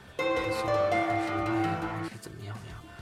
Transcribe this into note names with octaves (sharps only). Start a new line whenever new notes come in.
A2 C5
A2 B4
C5
A2
D5
A3
A2 F5
A2
A2
A2
E3
A2